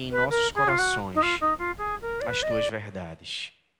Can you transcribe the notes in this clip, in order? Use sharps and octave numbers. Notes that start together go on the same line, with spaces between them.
B4
A#4
G#4
F4
F#4
D#4
F4
D#4
F4
G#4
A#4
D5
B4
D#5
D5